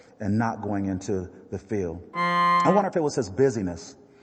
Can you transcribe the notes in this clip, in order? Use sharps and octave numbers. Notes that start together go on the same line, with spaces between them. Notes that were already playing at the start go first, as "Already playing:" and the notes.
F3 C6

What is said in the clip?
and not going into the field. I wonder if it was his busyness.